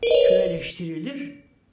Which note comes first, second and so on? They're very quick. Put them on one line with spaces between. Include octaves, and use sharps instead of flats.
A#4 B4 D#5 C#5